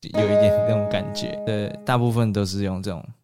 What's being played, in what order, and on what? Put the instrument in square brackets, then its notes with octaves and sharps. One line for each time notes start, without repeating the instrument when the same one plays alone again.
[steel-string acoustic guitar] G#3 D#4